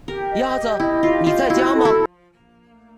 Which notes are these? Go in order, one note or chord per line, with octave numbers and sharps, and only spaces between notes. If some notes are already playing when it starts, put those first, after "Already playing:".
G4 A#4
D#5
G4
E4 D#5
F4 G4
F4 D#5
E4 F#4
A4
E4